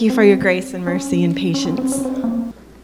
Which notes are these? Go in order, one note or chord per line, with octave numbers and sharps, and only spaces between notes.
C4
C#4
C#4
C4
C4
C#4
C4
A#3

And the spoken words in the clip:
you for your grace and mercy and patience.